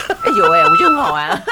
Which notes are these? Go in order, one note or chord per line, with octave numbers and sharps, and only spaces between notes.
E6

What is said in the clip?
哎，有哎，我觉得很好玩，